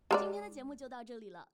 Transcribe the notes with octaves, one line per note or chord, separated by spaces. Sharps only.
G#3 A#4 D5